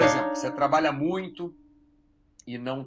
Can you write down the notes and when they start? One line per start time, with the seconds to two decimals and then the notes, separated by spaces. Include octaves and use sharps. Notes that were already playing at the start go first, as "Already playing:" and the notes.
0.01 D4 D#4 C#5 F5